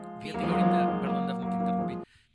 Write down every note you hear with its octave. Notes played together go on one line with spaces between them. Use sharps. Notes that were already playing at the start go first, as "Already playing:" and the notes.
Already playing: F3 G#3
F#3 A#3
F3 G#3
F#3 A#3
F3 G#3
F#3 A#3
F3 G#3
F#3 A#3
F#3 A#3
F#3 A#3
F3 G#3